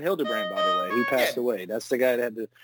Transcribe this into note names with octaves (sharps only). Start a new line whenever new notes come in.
D#5
D#5
C#5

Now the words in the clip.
Hildebrand, by the way. He passed Yeah. away. That's the guy that had the